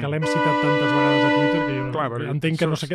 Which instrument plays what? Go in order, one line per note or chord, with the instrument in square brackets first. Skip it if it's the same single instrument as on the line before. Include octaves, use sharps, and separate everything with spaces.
[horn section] D4 B4